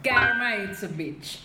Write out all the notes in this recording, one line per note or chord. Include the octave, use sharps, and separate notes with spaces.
C6
F#6
G6